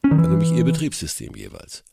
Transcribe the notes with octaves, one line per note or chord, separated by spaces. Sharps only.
C#4
D#3
E3